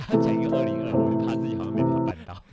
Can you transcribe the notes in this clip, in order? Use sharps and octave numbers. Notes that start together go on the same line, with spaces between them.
C3 E3 A3
C5 E5
C3 E3 A3 C5
C3 E3 A3